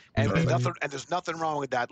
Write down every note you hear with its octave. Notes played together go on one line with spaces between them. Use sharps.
A2
G2
E3
B2